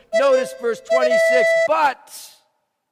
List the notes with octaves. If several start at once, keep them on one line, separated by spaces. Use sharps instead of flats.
E5
C#5
C5
E5
D#5
E5